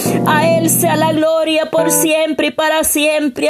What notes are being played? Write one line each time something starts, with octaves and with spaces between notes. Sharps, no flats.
B2 E3 F3 G3 A#3 C#4
E3 D4 B4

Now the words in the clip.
A Él sea la gloria por siempre y para siempre.